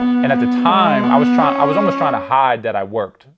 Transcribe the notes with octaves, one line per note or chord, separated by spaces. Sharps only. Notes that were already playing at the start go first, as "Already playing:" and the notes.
Already playing: B3
B3
G#3
B3
C#4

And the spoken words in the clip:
and at the time I was trying I was almost trying to hide that I worked.